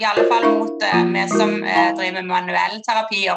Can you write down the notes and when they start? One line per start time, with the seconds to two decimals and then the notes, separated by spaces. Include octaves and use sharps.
0.17 F4 F#4 A#4 C5 C#5 D#5
0.42 D4 E4 A#4 E5 F5 C#6
0.92 F3 A#3 F4
1.31 G#3 E4 F#4 A#4
1.75 E4 F5 G#5 B5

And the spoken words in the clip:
I alle fall mot uh, vi som uh, driver med manuellterapier.